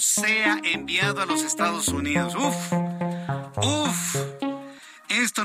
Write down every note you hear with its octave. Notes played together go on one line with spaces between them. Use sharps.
G#3
D#4
C#2
C#3
D#4
G#3
F2
F3
F3
F3
F3
C#3
G#2
F3
C#3
C#4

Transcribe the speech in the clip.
sea enviado a los Estados Unidos. Uf, uf. Esto